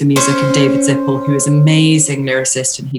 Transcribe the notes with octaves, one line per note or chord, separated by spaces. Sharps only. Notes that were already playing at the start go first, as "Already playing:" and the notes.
C#4 C5